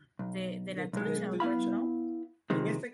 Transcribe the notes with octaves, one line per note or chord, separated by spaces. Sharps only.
B1
B1 G#3
B3 E4 F5 B5
C3 D#3 F3 G#3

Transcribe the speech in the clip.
la trucha, pues, no? En este